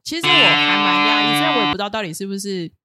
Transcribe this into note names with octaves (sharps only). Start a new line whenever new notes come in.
D3